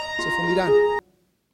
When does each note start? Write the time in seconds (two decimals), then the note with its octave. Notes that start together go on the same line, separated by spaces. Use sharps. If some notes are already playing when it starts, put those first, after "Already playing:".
Already playing: D#5 A#5
0.19 F4
0.43 A#4
0.67 G#4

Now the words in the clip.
se fundirán.